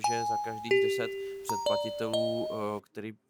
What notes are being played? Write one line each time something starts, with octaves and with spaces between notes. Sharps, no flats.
G#5
G4
A#5
D5
D#5